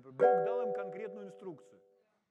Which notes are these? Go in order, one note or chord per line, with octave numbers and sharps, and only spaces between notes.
G4 B4 D5 F#5